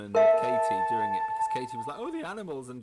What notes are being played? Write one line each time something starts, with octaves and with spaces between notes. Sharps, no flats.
A#4 E5 A5